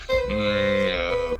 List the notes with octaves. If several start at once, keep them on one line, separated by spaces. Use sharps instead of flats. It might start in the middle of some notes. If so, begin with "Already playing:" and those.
C5
B4
C5
B4